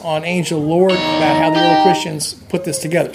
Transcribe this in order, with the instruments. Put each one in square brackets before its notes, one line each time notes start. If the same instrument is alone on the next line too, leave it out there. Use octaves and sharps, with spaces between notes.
[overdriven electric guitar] E2 C#5 [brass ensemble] D#4 A#5
[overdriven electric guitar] G4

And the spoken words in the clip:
on Angel Lord about how the early Christians put this together.